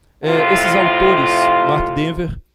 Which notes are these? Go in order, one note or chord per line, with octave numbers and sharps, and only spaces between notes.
F2 A2 C3 F4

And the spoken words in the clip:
é, esses autores, Mark Denver